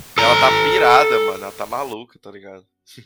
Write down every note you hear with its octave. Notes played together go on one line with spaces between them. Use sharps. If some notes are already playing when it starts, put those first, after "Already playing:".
A4 A#5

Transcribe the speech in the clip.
Ela tá pirada, mano. Ela tá maluca, tá ligado?